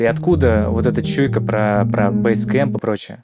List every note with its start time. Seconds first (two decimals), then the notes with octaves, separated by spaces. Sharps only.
0.08 D#3
0.32 F2
0.55 G#3
0.79 D#3
1.04 G3
1.27 A#2
1.52 G#3
1.76 A#2
1.99 G#3
2.23 A#2
2.47 G#3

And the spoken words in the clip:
И откуда вот эта чуйка про, про Basecamp и прочее?